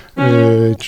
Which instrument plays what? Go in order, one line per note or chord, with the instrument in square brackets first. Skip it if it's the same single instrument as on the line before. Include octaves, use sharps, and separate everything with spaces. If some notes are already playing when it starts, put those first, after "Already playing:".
[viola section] C#4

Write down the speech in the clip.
Ee,